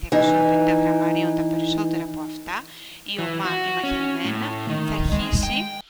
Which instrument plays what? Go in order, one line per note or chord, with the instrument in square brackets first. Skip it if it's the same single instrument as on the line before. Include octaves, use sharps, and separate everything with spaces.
[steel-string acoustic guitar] E3 D#4
[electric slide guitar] E3
F#4
C#4
A2
D#3
G#3
G5